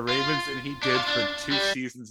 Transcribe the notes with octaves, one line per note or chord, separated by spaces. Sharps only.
F4
D4
F4
D4
G3